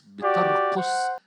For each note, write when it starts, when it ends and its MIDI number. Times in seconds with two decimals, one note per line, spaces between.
0.23 0.76 66
0.23 0.76 67
0.23 0.76 74
0.76 1.16 72
0.76 1.16 78